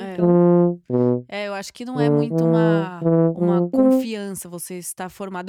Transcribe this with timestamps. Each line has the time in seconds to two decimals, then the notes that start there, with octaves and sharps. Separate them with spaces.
0.19 F3
0.90 B2
1.96 D3
2.31 E3
3.02 E3
3.38 F3
3.74 C4